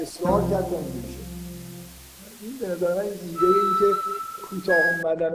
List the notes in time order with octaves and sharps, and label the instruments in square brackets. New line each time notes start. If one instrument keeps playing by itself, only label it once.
[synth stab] C2 F3
[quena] E6
G#6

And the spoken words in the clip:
اصرار کرد تا اینجوری شد. این به نظر من ایده این که کوتاه اومدن